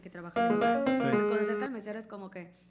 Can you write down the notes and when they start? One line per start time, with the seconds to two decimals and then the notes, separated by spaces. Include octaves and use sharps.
0.36 A#3
0.50 G#3
0.61 A#3
0.74 C#4
0.86 C4
1.00 A#3
1.12 G#3